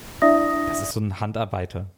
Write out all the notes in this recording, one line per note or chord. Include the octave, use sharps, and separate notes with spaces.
D4 E4 D5 E5 D#6 A#6